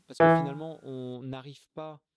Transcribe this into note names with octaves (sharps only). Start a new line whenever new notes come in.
E3